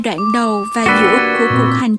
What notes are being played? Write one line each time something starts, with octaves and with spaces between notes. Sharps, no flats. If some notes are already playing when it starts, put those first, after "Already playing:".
D6
A#3 D4 F#4 G4 B4 E6 A6 G7
G#6
A#2 C4